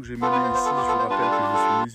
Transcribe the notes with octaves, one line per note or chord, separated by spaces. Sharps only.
B3 F4 A4
B4
C5
C5
A4
G4
A4
C5
G3 D4 F4 B4
B4
A4
G4
A4